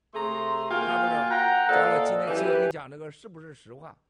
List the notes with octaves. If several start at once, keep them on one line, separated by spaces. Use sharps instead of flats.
C3 A3 G#4 A#5 C6
A#3 F4 F#4 F5 G5 G#5
F#5 G5 A#5
A#2 A4 C5 D5 D#5 F5
F#2 E3 C#4 G4 B4 G#5